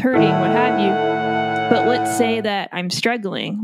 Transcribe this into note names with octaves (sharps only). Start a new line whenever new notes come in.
A2 D#3 E4 A4 F#5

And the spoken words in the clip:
hurting, what have you. But let's say that I'm struggling.